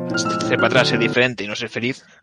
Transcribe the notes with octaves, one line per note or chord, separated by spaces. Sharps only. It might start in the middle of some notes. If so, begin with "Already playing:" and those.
Already playing: B2 F3
A2 F6
G#3 E6
A2
F#3 F6
D3
B3